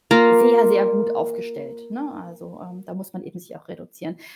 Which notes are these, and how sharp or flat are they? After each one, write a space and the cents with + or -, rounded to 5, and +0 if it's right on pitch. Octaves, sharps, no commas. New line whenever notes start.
A#3 +0 F4 +0 A#5 +0